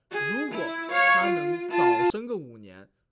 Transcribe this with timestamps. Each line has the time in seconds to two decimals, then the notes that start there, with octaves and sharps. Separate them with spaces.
0.12 G#4
0.51 E4
0.91 C#5 F5
1.24 F4
1.69 F4 A5